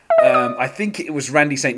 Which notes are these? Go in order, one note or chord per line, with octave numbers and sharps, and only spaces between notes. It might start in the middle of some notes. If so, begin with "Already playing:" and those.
E5
D#5
D5
D#6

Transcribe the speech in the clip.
Um, I think it was Randy St.